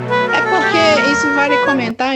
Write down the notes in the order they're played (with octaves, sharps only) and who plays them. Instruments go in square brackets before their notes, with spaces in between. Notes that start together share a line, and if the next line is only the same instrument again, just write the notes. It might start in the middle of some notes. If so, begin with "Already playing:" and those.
Already playing: [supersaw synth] B2 F#3 A3
[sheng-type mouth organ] B4
A#4
A4
G4
G#4
A#4
[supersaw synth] A#2 F3 A#3 D4 F#4 [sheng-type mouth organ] B4
[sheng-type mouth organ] C#5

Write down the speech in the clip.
É porque isso vale comentar.